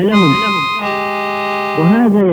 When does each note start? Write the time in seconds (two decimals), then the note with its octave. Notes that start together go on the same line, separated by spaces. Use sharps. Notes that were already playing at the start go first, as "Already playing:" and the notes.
0.12 C6 D#6
0.81 G#3 G4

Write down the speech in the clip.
لهم. وهذا